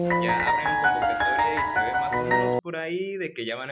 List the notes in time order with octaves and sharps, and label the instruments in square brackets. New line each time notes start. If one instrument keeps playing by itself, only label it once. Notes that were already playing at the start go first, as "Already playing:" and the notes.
Already playing: [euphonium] F3
[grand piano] B5 B6
A#5 A#6
B6
A#5 A#6
G#5 G#6
F#5 F#6
F5 F6
G#5 G#6
A#5 A#6
B5 B6
F#5 F#6
F#5 F#6
[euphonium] B2 [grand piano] B5 B6
[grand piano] A#5 A#6